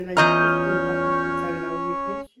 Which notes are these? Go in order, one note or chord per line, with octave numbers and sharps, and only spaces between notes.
E2 C#4 F4 C#5 D#5 A#5 F6 G6